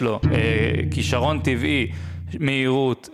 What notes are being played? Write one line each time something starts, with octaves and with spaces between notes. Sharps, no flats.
F2 A#2 D3 D#3